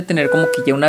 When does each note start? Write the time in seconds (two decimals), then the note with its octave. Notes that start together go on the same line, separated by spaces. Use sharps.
0.20 B4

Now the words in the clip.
tener como que ya una